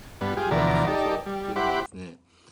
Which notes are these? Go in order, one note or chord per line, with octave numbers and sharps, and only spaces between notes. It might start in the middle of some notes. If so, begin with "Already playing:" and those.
G2 B3
F4 G4 G#4
D2 B2 E3 F3 D5 A#5
D#4 G4 A4 D5
G3
E4 G4 C5 F#5 B5 D6